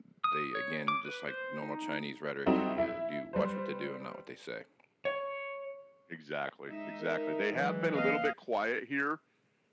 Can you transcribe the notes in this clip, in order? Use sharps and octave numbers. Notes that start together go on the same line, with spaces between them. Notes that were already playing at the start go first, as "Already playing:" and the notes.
D#6
C#5
D6
B4
C5
D#4
G3 C4 D#4 E4 F#4 A4
E4 E5
G3 B4 C5
C#5
G#3 D#4 E5
A#4
E3 F#3 G#3
A#3 D#5 F5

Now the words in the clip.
they again just like normal Chinese rhetoric, you do watch what they do and not what they say. Exactly, exactly. They have been a little bit quiet here